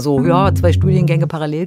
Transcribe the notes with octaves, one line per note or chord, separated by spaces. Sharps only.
B3
D3 C4
F#2
F#2
D3
D3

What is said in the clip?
so, ja, zwei Studiengänge parallel